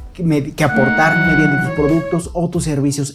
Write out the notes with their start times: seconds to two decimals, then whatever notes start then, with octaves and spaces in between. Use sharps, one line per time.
0.70 A3 A#3 D#4 F#5
1.06 D#3 E3 F#3
1.66 C#5